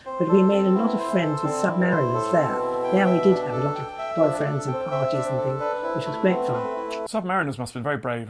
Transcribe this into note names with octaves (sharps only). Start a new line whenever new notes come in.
C4 C5
D4 A4
C4
B3 E4
C5
E3
A4
D3 C4
E4
G2
C5
A2 A4
C4
B2
E4
G5
E5
D4
A4
G5
E5
F3 D4
A3
A4
G5
C4
C4 E5
D4
C4
A4
D4 B4
C4 E4
A3
B3 C4
B4
A3
E4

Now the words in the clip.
But we made a lot of friends with submariners there. There we did have a lot of boyfriends and parties and things, which was great fun. Submariners must have been very brave.